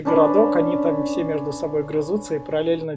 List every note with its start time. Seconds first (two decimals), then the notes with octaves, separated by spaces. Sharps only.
0.05 C#4 D4 B4